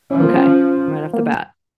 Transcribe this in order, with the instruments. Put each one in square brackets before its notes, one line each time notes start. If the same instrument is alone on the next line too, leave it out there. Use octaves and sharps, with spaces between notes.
[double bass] F3 [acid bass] C#4
[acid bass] A#3
C#4
A#3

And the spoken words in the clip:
Okay, right off the bat.